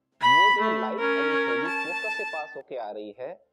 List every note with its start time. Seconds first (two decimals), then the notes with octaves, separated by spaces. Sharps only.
0.21 B5
0.60 A3
0.98 C#4 A#4
1.66 A5